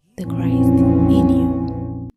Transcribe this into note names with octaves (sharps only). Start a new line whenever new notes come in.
A#1 F2 E3 C4 C#4